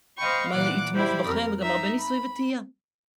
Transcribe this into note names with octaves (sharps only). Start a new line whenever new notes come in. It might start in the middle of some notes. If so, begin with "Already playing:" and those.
C5 D#5 F5 G5 B5 C#6
A#2 E3 F#5 D6 F#6
E4 G4 C5 D5 B5
F2 A#4
D#4 E5 A#5
B5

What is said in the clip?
מה יתמוך בכם, וגם הרבה ניסוי וטעייה.